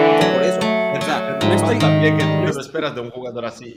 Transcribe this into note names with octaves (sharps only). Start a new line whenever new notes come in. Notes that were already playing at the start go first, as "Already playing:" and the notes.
Already playing: D3 E3 A3
F#3
A3
F#3
G#2 F3 G3
D#3
D#3 G3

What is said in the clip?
Esto por eso. Es, O sea, es no normal estoy. también que tú no te lo esperas de un jugador así.